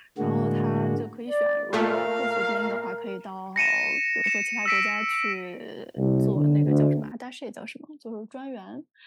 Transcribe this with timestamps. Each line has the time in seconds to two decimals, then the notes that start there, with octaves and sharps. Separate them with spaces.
0.18 A2 D3 G#3 A#3 F#4
1.27 D5
1.73 A#2 A3 A#4 F5
3.56 A#6 C#7 D#7 E7
4.24 C#7 E7
4.66 E6 B6 D7
5.97 C2
6.35 D3
6.66 D2